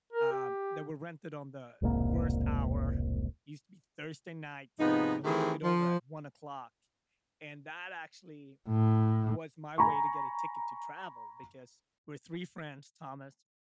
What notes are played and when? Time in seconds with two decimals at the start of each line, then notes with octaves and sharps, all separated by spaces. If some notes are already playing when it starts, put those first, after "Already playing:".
0.13 A#4
0.32 G4
1.82 E1 C2 G#2 A#3
4.79 G#2 C3 F3 B3 D#4
5.24 D#3 E3 A3 C4 G4 G#4
5.63 F3
8.69 A2
9.78 G#5 A#5 B5 C#6